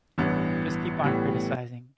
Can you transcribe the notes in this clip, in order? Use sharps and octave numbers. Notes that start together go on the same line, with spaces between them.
A1 G2 E3 B3
A2 E3 G3 B3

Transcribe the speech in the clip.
just keep on criticizing.